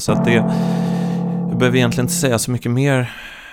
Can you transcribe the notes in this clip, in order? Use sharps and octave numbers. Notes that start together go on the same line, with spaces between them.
C#3 F3 A3